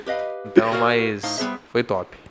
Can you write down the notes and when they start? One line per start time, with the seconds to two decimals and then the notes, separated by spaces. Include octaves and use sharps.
0.06 G4 B4 D#5 F5
0.72 F#4 A#4 C#5 D#5 F5
1.23 A2 D#4 C5 F5
1.38 G3 B3 G#4 C5 E5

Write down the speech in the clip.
Então, mas foi top.